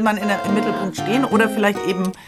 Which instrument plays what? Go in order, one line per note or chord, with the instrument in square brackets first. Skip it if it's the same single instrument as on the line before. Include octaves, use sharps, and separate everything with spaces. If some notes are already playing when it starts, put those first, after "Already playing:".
[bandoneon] A2 C5 F5
[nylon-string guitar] D#3 A#3
[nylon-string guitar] D3 F4 [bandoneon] G5
[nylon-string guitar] G#3 C4
[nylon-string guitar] F#4 A#4 [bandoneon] D#6